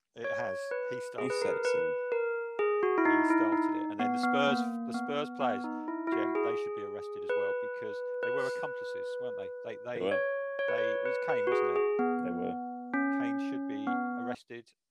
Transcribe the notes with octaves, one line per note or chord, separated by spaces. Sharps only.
C#5
B4
G#4
B4
A#4
B4
A#4
G#4
F#4
E4
D#4
E4
D#4
B3
B3
A#3
B3
B3
D#4
E4
E4
F#4
G#4
B4
B4
C#5
C#5
B4
C#5
B4
B4
F#4
G#4
G#4
B3
C#4
B3